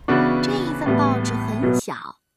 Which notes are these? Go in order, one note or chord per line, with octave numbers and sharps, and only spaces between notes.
C#3 E3 B3 D4 F#4
A2 E3 G3 B3
B2 F#3 B3